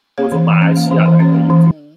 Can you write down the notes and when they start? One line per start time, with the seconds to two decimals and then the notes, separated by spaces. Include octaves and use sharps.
0.18 A#3 C#5
0.32 E3
0.47 E3
0.62 C#4
0.77 A#3
0.91 E3
1.06 E3
1.20 C#4
1.35 A#3
1.50 E3